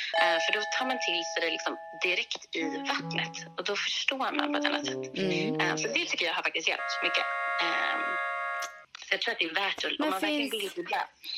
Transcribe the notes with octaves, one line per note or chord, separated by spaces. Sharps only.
E5 G#5 A6
C#4
E3
D4
C3
D#3
C#5 D#5 F5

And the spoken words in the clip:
Eh, för då tar man till sig det liksom direkt i vattnet och då förstår man på ett annat sätt. Mm. Eh, så det tycker jag har faktiskt hjälpt mycket. Eh, så jag tror att det är värt att, Men om man verkligen finns- vill bidra.